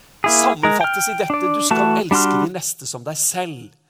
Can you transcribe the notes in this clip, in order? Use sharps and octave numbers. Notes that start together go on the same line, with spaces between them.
A#3 E4 G#4
G#3 A#4
G5 F6
D4 D5
E3 A3 F#4 A5
G3 D4 F#4 C6 F6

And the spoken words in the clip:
sammenfattes i dette du skal elske din neste som deg selv.